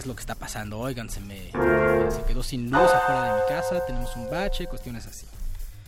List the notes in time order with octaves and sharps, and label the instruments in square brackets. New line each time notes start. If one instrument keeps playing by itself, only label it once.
[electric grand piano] D2 [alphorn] A3 [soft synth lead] B3 [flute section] F4 A#4 C5
[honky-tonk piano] C5 F#5 A5 A#5 D#6 F#6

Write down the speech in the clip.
es lo que está pasando. Oigan, se me eh, se quedó sin luz afuera de mi casa, tenemos un bache, cuestiones así.